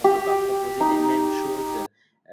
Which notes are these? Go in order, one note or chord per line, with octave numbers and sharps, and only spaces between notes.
G4
D#4